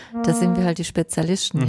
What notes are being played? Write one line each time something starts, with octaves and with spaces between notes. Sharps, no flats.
A#3